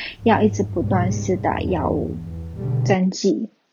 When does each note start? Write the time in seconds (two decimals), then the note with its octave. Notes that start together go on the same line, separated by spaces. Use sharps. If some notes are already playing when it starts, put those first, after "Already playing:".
0.18 G#1 F#2
0.77 C#2 G#2 B2 G3
1.44 E2 G2
2.22 E2
2.57 B2 D3 G3